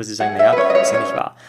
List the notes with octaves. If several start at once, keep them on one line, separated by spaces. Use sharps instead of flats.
G#4 F#5
E5
B4
C#4 C#5
D#5
C#5
C#4 C#5